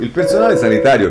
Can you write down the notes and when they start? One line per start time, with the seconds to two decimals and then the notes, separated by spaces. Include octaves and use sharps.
0.20 C#5
0.25 B4
0.31 E4
0.36 C5
0.41 B4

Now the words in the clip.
Il personale sanitario